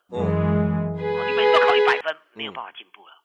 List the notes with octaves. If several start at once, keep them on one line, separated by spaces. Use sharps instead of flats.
F#2 E3 G#3
G#4 B4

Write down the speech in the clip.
嗯。哦，你每次都考一百分，没有办法进步了。